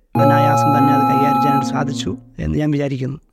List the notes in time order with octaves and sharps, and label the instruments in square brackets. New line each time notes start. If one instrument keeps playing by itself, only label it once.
[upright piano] A#2 [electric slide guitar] A#3 C#5 [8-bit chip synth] G#5 E6
[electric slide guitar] B3 C4